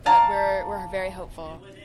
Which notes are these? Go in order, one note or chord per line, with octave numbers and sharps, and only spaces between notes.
D5 F5 A5 A#5